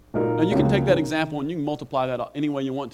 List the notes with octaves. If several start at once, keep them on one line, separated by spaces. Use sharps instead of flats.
A#2 F#3 A#3 D#4 A#4
C#2 C#3 F#3 A#3 C#4
D#3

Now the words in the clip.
Now, you can take that example and you can multiply that any way you want